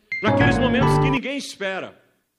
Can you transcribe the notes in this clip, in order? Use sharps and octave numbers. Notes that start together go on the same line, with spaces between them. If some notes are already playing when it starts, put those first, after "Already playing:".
C7
G#2 B2 C#4 C#5
G#1 A#2 F#5 G#6
A#3
G1 D3 G4 A5 B5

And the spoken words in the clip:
naqueles momentos que ninguém espera.